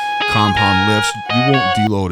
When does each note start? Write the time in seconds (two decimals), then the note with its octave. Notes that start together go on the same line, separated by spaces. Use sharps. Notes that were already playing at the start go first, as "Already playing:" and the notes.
Already playing: G#5
0.22 G#4
0.57 A#4
1.30 D#5 F#5
1.54 C#5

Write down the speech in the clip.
compound lifts, you won't deload